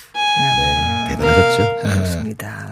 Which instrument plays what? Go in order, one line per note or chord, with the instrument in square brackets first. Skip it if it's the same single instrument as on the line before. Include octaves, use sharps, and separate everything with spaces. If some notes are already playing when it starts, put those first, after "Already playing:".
[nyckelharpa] G#5
A#4 F5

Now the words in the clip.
네. 대단하셨죠. 그렇습니다.